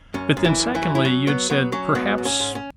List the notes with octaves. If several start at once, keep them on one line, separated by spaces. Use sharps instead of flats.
F#2 C#4
F#2
E3 E4
F#2
E3 E4
F#3
E4
F#3 C#4
F#3 B3
F#3 B3
F#3 C#4
G#2 B3
G#2
C#4
G#2
C#4